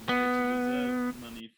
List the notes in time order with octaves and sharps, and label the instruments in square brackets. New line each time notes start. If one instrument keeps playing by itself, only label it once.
[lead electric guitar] B3